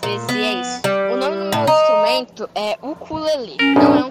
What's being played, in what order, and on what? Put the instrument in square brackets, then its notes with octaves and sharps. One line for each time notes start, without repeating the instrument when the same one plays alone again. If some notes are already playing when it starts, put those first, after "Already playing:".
[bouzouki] A#2
B3
G3
A2
D#4
[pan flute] C#4 [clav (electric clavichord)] A#4
[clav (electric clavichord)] A1 F#2 B2 [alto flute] D4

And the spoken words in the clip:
vezes e é isso. O nome do meu instrumento é ukulele, não é um